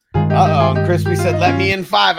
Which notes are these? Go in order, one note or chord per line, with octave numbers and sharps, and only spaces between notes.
G2 D#3 G#3 F4 G#4
D#4 G4
D#4 G4
F4 G#4
D#4 G4
G4
F4
D#4
C#4 F4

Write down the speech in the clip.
Uh oh, and Crispy said, "Let me in five.